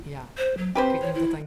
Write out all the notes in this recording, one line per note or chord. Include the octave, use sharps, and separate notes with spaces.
C5
F#3
C4 G4 B4 C5
C#5
E4